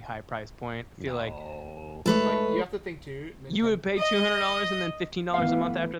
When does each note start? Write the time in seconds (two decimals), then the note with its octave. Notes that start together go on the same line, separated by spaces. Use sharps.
2.06 G#3 A3 A4 B4 C#5
3.97 D#5
5.34 E3 A3 B3 F5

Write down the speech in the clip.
high price point. I feel like But you have to think too. you would pay two hundred dollars and then fifteen dollars a month after